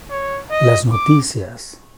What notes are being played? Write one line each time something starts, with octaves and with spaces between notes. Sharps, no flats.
C#5
D#5
D6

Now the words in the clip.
Las noticias